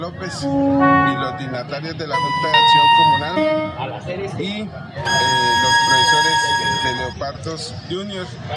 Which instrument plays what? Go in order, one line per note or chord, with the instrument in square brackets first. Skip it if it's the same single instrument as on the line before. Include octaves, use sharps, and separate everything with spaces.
[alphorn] C#4
[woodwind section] F#4
[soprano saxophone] B5
A#5
D#4
[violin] A#5 G#6